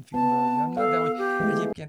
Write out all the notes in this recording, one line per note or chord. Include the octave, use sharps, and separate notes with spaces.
B3 A5
A4 F5
G4
E3 G#3 A3